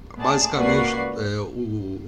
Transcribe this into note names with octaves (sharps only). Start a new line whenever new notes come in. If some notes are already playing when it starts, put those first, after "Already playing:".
A3 B3 G#4 D5 A5
C#2 A#3 F#4 B4 D5 C7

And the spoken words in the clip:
Basicamente, é, o,